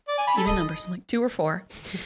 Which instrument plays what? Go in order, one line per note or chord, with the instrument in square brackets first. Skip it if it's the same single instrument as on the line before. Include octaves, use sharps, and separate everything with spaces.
[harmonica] D5
G#5
B5
A4
D#5